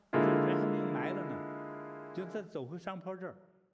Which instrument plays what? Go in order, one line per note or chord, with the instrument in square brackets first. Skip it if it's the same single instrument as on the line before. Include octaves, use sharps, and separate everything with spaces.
[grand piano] D3 G#3 A#3 E4 F4